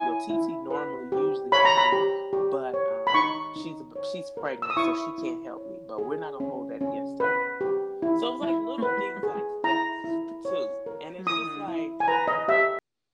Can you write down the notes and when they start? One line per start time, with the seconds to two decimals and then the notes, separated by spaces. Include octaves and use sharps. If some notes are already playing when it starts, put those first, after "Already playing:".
Already playing: E4 G#5
0.30 E4
0.70 B4
1.12 G4
1.52 C#5 B5
1.65 A#5
1.77 B5
1.92 G4
2.33 G4
2.74 C#5
3.07 B5
3.14 D#4 C#6
3.56 D#4
3.96 C#5
4.37 A#4
4.62 E6
4.70 D#6
4.77 E4 C#6
5.18 E4
5.58 C#5
5.98 G#4
6.40 C#4
6.81 C#4
7.20 B4
7.61 G4
8.02 E4
8.43 E4
8.82 B4
9.23 G#4
9.64 E4 A#5
10.04 E4
10.45 C#5
10.86 A#4
11.26 E4 D#6
11.68 E4
12.00 G#5
12.08 B4 A#5
12.28 D#5
12.48 G4 E5